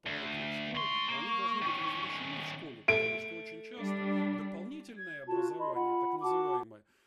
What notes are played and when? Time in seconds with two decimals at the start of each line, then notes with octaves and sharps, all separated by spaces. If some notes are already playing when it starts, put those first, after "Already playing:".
0.06 D2
0.75 G#2 C6 C#6
1.08 A#3
1.62 D#3 C#4
2.88 A3 D7
3.78 G3 D4
4.97 G#6
5.27 F4 F#4 A5
5.59 D#5 B5 C6
5.75 F4 F#5 B5
6.23 F#4 F#5 A5 D6